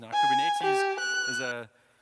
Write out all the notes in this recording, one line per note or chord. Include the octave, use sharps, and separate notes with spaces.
G#5
G4
F#6